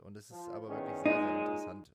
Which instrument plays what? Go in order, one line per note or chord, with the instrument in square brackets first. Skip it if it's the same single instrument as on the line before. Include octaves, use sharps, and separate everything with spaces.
[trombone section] F3
E2 D#3 C#4
[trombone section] C#2 A#2 G#3 [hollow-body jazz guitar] D#4